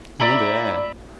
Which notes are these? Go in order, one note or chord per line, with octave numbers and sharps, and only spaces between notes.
D5 E5 A#5 B5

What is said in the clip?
있는데